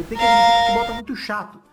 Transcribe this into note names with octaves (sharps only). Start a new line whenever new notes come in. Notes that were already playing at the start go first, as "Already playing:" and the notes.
A#4 F5